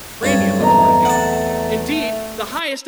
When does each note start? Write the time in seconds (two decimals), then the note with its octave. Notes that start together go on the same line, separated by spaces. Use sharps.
0.23 G2 F#3 A3 C4 C#4 C#5 A5
0.59 E2 D#5 A#5
1.05 F#5 A5